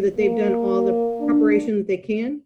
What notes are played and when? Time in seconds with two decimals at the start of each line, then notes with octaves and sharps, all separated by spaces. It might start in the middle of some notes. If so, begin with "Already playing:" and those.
0.18 A#3
1.20 D4